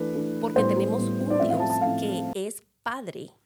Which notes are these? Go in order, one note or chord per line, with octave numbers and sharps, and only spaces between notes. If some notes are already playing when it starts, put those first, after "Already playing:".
Already playing: E3 A3 D4 B4
E3 A3 D4
A2 G3 B3 C5
A2 G3 B3
D5
A2 F3 A3 C4 E5
F5
A5
A5
A2 F3 A3 C4 F5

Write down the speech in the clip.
Porque tenemos un Dios que es padre